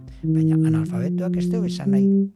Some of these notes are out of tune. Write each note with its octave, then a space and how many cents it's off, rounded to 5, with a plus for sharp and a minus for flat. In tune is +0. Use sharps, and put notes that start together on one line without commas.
D#3 +35
F3 +25
G3 +5